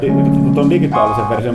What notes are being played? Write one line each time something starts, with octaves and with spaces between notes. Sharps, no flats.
D3 F#3 G#3 A3 C#4
F5 F#5 G#5 C6 C#6 D#6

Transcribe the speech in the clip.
di, tuon digitaalisen version